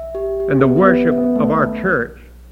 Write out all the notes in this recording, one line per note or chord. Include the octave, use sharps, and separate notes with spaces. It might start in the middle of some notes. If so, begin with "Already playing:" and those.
Already playing: E5
G4
G4
B3 E5
B3
B4
E5
B3
A3 B3
B4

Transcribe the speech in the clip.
and the worship of our church